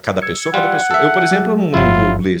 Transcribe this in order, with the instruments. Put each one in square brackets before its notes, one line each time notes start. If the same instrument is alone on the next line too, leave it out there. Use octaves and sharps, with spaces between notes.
[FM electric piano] E6 G#6 C#7
[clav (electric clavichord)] G3 F4 [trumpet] F#5
[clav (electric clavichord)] A4 E5
[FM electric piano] F#3 G#4
[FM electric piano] G1 G2 F3 [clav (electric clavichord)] F#3 E4 [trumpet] F4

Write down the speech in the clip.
Cada pessoa, cada pessoa. Eu, por exemplo, não, não vou ler